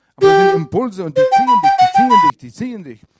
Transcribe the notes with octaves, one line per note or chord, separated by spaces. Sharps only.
G4
C5
G5
B5
G5
F#5
G5
B5